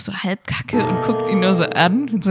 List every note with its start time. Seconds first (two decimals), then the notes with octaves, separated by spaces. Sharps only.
0.73 E2 B2 D#3 A#3 D#4 A4 A#4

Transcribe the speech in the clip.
so halb kacke und guckt ihn nur so an mit so